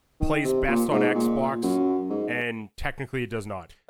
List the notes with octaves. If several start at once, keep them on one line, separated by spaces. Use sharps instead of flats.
D#3
C3
A#2
G#2
A#2
F#2
G#2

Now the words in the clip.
plays best on Xbox, and technically it does not.